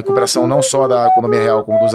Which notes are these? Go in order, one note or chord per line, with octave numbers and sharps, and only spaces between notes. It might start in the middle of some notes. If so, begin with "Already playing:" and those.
G4
E4
C5
G4
F#5
G#4
E5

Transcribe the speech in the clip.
recuperação não só da economia real, como dos